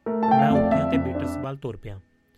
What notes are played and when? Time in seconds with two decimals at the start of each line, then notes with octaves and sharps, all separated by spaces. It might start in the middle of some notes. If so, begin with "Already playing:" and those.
0.06 A3 A#4
0.23 A5
0.28 A3 G5
0.39 F5
0.50 F2 D5
0.71 F2 E5
0.93 F2
1.15 D4